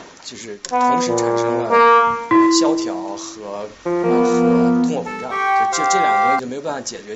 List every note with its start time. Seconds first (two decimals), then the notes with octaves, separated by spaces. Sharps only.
0.72 B3
1.08 A#2
1.71 A#3
2.31 E4
3.86 F3
4.04 F3 A#3 B3
5.06 A4 A5
5.31 G4 G5 C#6
5.72 G4 C5 F5